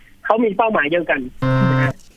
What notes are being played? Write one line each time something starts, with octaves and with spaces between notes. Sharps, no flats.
C3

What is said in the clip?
เขามีเป้าหมายเดียวกันนะฮะ